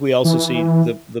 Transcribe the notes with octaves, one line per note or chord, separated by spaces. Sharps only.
E3